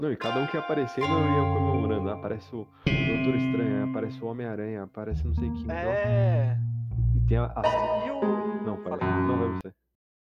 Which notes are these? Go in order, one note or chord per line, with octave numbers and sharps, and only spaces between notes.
F4 F5 G5
F#2 D3 C#5 F5 G5 C6
C3
D#2
A#3
A#2
A#1
D#5 A#5 B5
G#3
F#2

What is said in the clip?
Não, e cada um que ia aparecendo iam comemorando. Ah, aparece o Doutor Estranho, aparece o Homem-Aranha, aparece não sei quem. É. E tem a. a- E, e o. Não, vai. falei. Não, vai você.